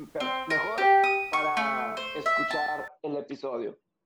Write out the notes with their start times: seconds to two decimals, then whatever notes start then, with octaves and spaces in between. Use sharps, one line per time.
0.20 C4
0.50 A#4
0.78 G4
1.04 D#6
1.33 C#6
1.57 A3
1.97 C5
2.26 E5
2.51 A5